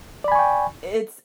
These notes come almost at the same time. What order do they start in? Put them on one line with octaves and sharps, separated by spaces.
D5 B5 G#5 C#6 G5